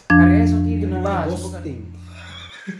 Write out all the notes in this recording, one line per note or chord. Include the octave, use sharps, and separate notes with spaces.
F2 F3 D4 G#6